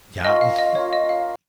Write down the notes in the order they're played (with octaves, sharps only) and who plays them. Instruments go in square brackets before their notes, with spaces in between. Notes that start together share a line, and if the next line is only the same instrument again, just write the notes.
[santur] A#3 C#4 F4 [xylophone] D#5
[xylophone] F5
D#5
[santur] A#3 C#4 F4 [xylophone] C#5
[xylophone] D#5
F5